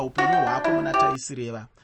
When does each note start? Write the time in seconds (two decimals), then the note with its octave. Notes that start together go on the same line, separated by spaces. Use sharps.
0.18 F#4
0.33 G5
0.47 D4
0.64 E4
0.94 G4